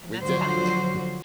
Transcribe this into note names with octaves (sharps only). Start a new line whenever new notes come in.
D3 F3 F#3 F4 F#4 C5